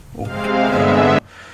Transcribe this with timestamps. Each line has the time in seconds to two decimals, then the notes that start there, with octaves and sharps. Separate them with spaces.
0.22 C3 G#3 C4 F5
0.59 D3 G#3 B3 E5